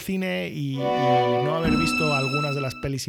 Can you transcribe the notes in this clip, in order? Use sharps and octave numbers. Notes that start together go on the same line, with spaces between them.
B3 F#4 D5
B3 D#4 E6